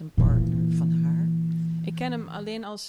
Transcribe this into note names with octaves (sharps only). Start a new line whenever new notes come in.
A#2 E3